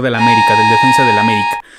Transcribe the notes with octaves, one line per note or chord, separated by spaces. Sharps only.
G#5 A#5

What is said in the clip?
del América, del defensa del América.